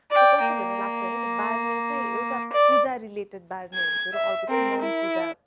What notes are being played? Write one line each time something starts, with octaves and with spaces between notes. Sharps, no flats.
D5 G5
A#3
D5
G#6
E5
C4 A#4
E4